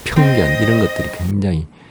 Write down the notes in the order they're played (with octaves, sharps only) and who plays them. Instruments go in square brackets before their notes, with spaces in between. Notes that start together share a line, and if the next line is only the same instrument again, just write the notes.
[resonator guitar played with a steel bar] C4 [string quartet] D#5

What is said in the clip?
편견 이런 것들이 굉장히